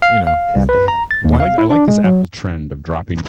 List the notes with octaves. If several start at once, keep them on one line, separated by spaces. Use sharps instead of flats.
F5
F5
C2
B4
A#5
A6
D#2
F5
E4
D4
G#3
F#3